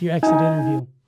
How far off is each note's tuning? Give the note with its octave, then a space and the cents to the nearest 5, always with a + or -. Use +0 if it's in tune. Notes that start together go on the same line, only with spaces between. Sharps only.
D#4 +25 G#5 +0